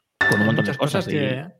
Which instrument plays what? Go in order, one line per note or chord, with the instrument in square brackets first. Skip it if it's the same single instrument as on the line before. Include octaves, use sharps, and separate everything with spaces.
[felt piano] A6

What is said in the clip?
Con un Hay montón de cosas, cosas que...